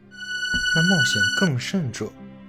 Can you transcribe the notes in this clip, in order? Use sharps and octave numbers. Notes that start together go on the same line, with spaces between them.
F#6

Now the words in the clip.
那冒险更甚者，